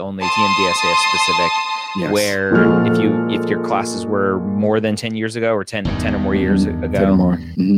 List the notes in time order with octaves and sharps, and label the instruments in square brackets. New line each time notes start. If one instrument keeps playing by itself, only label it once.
[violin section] A5 C6 D#6
[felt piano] A#2 F3 G#3 F#4 A4 F6
[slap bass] E2 G2 D#3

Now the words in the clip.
only TMDSAS specific yes. where if you if your classes were more than 10 years ago or 10 10 or more mm-hmm. years ago more. Mm-hmm.